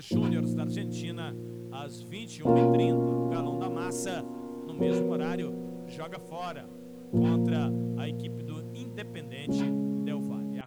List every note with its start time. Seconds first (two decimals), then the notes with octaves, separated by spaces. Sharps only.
0.11 A#2 F3 A#3 D#4
2.45 B2 A#3 C#4 F4 A#4
4.78 F3 B3 F#4 A#4 C#5
7.13 A#2 F3 A#3
9.47 C#3 G#3 C#4